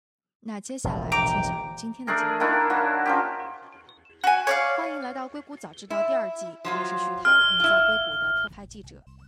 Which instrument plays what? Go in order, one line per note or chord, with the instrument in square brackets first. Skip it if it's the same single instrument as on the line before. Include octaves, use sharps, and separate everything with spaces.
[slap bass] E1 A#1 A2
[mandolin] G5 A#5 D6
[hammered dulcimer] A3 D4 G#4 A#4
D#3 A#3 D4 E4
F#3 A#3 F#4
F3 C#4 G4
[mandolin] F#4 G#5
C#5 D5 F5
[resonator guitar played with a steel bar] E4
F3 F#3 F4
[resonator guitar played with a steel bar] G#4 D#5 [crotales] F6
[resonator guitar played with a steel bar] E4 F4